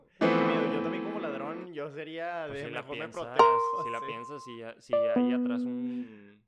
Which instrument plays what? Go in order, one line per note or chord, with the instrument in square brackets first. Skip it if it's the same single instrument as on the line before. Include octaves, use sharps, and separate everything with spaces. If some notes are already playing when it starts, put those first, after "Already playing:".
[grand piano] E3 F3 A3 B3 C4
[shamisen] A#4 [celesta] C6
[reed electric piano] D5
B3